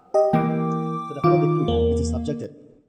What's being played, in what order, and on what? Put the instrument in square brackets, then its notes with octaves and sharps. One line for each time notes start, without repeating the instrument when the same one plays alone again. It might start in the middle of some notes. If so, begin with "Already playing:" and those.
[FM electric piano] G4 D#5
[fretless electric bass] E3 A#3 [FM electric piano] G5 D6
[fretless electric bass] D#3 [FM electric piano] F4 D6
[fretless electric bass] E2 [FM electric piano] A#3